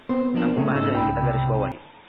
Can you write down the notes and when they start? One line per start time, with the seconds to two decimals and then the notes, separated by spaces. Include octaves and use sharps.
0.09 B3 C4 C5
0.34 F3 A#3 D4
0.57 C#3 A3 C#4
0.75 G#2 D#4 E6
0.93 C2 G5 B5
1.22 C3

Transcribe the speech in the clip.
enam pembahasan yang kita garis bawahi.